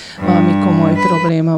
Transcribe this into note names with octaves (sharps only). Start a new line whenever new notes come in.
G2
B4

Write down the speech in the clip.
valami komoly probléma